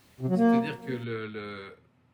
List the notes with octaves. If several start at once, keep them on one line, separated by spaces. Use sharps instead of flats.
C3
F#3
A#3